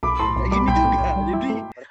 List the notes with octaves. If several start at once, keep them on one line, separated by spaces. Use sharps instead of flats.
B1 B5 D6
A2 A5 C6
B1
G3 B5 D6
B1 G5 B5
A2
B1
G3
E4
A3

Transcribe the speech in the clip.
Kayak gini juga. Jadi